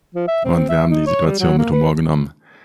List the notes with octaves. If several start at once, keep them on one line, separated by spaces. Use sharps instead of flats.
F3
E5
C4
E5
D#4
C#5
G3
F#3
A#3
B4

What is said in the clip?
Und wir haben die Situation mit Humor genommen